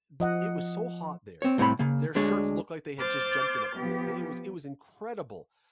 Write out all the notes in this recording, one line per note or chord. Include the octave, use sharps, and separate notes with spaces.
F3 D#5 F#5
C4 C#5
C2 A2 C4 C#5 B5
C#3 A#3
D2 D3 G#3 D4 C#5
C5 D6 F6 G6 A6
F3 B3 G4